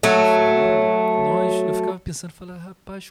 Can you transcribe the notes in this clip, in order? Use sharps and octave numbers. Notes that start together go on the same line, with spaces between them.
F#3 A3